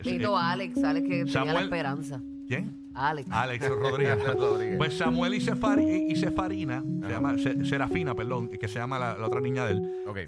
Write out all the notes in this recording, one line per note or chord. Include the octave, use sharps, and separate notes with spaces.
C#2 B3
C#3 F#3
C#2 C#4
C#3 F#3
C#2
C#3 F#3
C#2
C#3 F#3
C#2
C#3 F#3
C#2 G#4
C#3 F#3 G#4
C#2 F#4
G#4
F#4
C#3 F#3
C#2 B3
C#3 F#3
C#4
F#2 D#4
C#3 F3
F#2
C#3 F3
F#2 C#4
C#3 F3
F#2 F#4
C#3 F3
G#2
F3
F#4
G#2 G#4
F3 F#4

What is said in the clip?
Bendito eh, Alex, Alex que tenía Samuel- la esperanza. ¿Quién? Alex. Alex Rodríguez. Rodríguez. Pues Samuel y, Sefar- y- y Sefarina, se llama Se- Serafina, perdón, que se llama la, la otra niña de él, Ok.